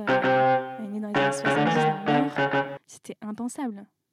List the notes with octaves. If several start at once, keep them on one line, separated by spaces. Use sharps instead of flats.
C3
C3
C#3
C#3
D3
E3
D#3
D3
C#3
C#3